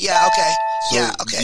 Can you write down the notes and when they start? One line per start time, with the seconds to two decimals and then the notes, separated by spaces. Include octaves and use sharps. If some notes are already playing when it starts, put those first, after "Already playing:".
0.12 E5 A5